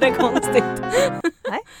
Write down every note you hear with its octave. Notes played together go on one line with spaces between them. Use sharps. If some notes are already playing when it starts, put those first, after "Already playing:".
Already playing: F2 D3 F#3 B3
A4
G#4
B2 G#3 C4 G#4
F#4
F#4
C3 D#3 G3 F4